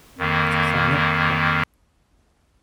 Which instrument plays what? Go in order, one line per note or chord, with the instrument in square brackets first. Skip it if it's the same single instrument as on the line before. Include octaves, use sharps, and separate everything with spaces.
[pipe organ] F2 D#3 A#3